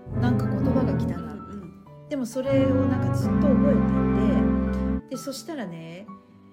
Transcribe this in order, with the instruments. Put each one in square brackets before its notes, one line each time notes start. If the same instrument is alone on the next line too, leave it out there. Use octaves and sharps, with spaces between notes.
[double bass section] G1 B2 G#3 A3 C4
F1 E2 B2 A3 A#3 C#4
G1 B2 C#4
C2 G3 A3 C4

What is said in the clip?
なんか言葉が来たな、うんうん。でもそれをなんかずっと覚えていてでそしたらね